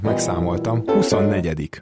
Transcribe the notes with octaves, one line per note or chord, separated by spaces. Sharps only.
A#2 E3 G3 B3 D#5
B3 C#4 F4 G4 A4
F#3 G#3 D4 A4 C#5 D5